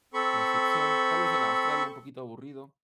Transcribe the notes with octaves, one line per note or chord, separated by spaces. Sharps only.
C4 A4 B5 C#6